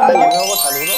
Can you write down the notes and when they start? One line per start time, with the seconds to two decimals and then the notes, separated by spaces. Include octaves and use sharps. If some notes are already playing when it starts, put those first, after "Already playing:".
0.02 G#5
0.09 C5
0.15 G5
0.21 F5